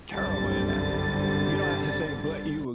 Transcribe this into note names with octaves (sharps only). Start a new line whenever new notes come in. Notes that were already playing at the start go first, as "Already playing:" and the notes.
G1 C2 F#2 D3 G3 A6